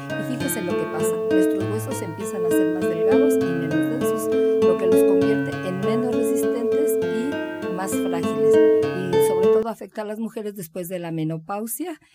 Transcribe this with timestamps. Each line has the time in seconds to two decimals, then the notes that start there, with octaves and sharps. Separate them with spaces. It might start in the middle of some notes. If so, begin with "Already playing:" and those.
Already playing: C#3
0.10 D#4
0.40 F3
0.70 A3
1.00 A3
1.31 D#4
1.60 A2
1.91 A#4
2.20 A3
2.51 D#4
2.82 A3
3.11 C4
3.41 C#3
3.71 D#4
4.01 A3
4.32 C4
4.62 A3
4.92 C#4
5.21 C#3
5.52 C#3
5.83 A3
6.12 C#4
6.43 A3
6.72 C4
7.02 F3
7.32 D#4
7.62 A3
7.92 C4
8.23 A3
8.53 D#4
8.82 C#3
9.13 A4
9.43 A3